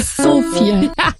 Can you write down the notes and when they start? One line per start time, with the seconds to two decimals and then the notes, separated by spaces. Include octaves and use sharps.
0.19 C#4
0.24 C#3 E4
0.53 F3